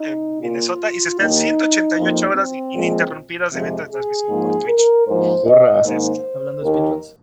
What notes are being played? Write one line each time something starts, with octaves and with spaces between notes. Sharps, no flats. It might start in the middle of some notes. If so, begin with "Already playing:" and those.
Already playing: D#4
A#2 A#3 F4
D#2 D#3 A#3 D#4
F2 F3 A#3
C4
A#2 F3 G#3
F2 C3 F3 G#3
G#4
G#2 F3 A#3
A#4
G#2 F3 A#3 C5
D#5
G#2 D#3 A#3 C5
D#2 D#3 A#3 A#4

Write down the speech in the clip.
en Minnesota y se esperan 188 horas ininterrumpidas de evento de transmisión por Twitch. Hurra. Es que, Hablando de speedruns.